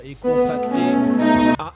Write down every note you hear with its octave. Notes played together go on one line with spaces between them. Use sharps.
B2 A3 B3
C#4
D#4